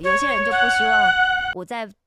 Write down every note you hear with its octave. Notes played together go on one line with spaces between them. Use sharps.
C#5
F#5